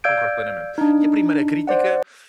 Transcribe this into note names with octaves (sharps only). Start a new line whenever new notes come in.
D5 F5 E6 G6 G#6 D7
D4 D#4
C5 D5 F#5